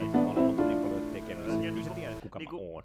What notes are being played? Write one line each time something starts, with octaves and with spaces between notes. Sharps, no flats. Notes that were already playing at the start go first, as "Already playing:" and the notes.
Already playing: A2 E3
B3 D4
C4 E4
D4 F4
A2 E3